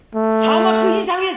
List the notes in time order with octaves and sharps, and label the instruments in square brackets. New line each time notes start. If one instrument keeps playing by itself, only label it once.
[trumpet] A3